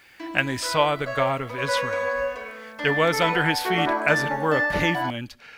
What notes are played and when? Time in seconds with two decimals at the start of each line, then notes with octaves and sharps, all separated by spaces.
0.20 E4
0.62 B4 E5
1.06 C#5 E5
1.49 B3
1.58 C#5
1.68 B4
1.76 C#5
1.93 B3
2.36 A3
2.79 D4
3.13 A4
3.22 B4 F#5
3.65 A3 F#4
3.77 D4
3.86 E4
4.08 D4 A5
4.30 C#4
4.51 D4 A5
4.73 D4
4.94 E4 F#5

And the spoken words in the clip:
and they saw the God of Israel. There was under his feet, as it were, a pavement